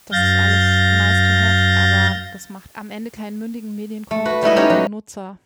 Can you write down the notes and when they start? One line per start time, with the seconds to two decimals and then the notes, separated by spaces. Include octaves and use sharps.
0.12 F#2 F5 G6 A6 A#6
4.11 A3
4.25 F#4 B4
4.42 G3 A3 E4 D#5
4.56 C#4 D#4 G4 C#5 D#5
4.70 F#3